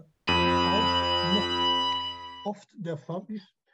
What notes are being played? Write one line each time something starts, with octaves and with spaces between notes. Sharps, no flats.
F2 B5 D#7